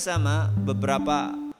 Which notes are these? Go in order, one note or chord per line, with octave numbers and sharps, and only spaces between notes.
G#2
G3
D4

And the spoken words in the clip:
sama beberapa